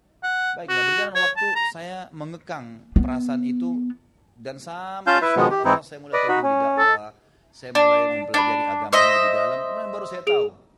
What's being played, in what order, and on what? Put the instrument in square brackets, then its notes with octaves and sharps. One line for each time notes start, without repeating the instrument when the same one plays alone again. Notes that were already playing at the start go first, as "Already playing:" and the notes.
[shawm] F#5
F#4
C#5
A5
A#5
[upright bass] B3
[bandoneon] C#4 F4 F5 A5 G6
E4 B4 E5
B2 D#3 F3 G#3 B3
G4
G#2 E3 C4 D#4 E4
[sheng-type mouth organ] B4 D5 D#5
D#4 F#4 B5
C#4
[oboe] A4
[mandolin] D4 [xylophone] D5 A5
[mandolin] D4 [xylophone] B5 A6
[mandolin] C5 D#5 E5
[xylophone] G#4 D7 F7